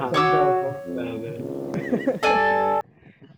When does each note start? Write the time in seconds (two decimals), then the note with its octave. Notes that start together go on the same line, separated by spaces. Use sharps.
0.14 F#4 C#5 D6 E6
0.85 F2
1.36 G#1 C#2
2.23 G2 A4 D5 G#5